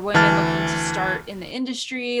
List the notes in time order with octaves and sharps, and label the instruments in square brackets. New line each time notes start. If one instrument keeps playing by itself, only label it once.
[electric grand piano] D2 E3 A5 F6 A6